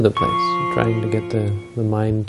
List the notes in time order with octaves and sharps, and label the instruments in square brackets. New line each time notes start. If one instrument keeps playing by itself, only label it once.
[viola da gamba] F3 F4 [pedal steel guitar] C#6